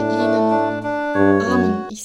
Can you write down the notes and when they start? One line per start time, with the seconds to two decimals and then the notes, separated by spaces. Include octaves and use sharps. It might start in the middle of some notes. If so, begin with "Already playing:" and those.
Already playing: A2 D4
0.18 A3
0.50 D4
0.83 D4
1.14 G2 C#5
1.46 F#2 F#4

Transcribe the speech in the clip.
ihnen, Amen, ich